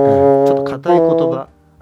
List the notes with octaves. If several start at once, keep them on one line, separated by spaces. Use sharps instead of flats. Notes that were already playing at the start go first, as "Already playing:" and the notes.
Already playing: C#3
F3
E3